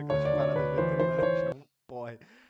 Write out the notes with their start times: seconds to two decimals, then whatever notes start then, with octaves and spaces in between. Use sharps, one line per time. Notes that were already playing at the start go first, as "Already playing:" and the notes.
Already playing: D3
0.10 D2 C#5
0.25 D5
0.33 D2
0.40 C#5
0.55 D2 B4
0.78 E3 C5
1.00 E3 C5
1.18 C5
1.22 E3 C#5